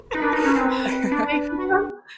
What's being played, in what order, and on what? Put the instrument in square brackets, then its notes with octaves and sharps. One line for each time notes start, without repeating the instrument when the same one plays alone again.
[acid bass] D#4 [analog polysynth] B4
[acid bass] D4 [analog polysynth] A#4
[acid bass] D#4
[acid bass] C#4 [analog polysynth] B4
[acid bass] C4
D4
[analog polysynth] F#4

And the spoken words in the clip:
ikke sant?